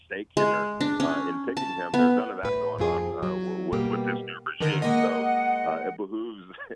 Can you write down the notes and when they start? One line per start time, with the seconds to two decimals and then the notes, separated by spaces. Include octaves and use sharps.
0.37 G#3
0.81 D4
1.00 C#4
1.57 A5
1.94 B3
2.43 A2 B4
2.78 F2 C4 F4 G#4
3.23 F#3
3.72 B2 G3 A#3 G4
4.60 D3 D#3 A#4
4.82 G#3 A#3 D#5 F#5